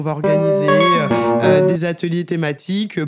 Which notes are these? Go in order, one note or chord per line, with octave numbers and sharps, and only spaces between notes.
G3
C#5
C#6
A#2
F#3